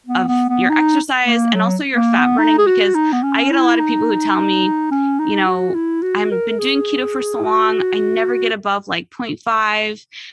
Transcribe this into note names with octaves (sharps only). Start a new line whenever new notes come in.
B3
B3
B3
D#4
A#3
F#3
A#3
B3
D#4
G#4
F#4
D#4
B3
C#4
E4
D#4
C#4
D#4
F#4
E4
F#4
A#4
G#4
F#4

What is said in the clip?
of your exercise and also your fat burning because i get a lot of people who tell me you know i've been doing keto for so long i never get above like 0.5